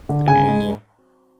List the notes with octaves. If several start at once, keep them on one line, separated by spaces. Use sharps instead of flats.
D3
C#3 G#5
G#3